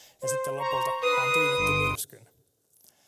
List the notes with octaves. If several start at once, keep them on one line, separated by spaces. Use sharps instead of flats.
C5
C5 A#5 C#6
B4 D#6 C7
G1 C6 D7